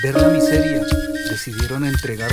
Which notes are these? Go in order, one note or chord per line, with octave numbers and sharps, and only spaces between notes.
D4 D#4 C#5 D#5